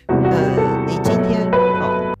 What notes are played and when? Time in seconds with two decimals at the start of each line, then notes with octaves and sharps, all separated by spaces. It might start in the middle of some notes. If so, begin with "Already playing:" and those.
0.09 E2 C3 G3 F#4
0.25 F#4
0.41 G4
0.57 A4
1.05 B2 F#3 A3
1.53 B4